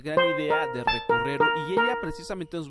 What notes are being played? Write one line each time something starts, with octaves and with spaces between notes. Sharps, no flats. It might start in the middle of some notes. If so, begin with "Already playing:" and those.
C5
A#4
A5
A#4
A#4
A#4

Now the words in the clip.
gran idea de recorrerlo y ella precisamente nos